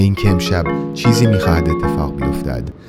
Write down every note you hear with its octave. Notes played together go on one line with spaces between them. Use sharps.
F4
F3 C#4 G#4
G#4
D#3 G#3 C#4 F4
D#3 G#3 C#4 F4
A#4
C#5
A#4
F3 A#3 C#4 G#4
F4
F4
D#3 G#3 C#4 F4
F3 G#3 C#4 F4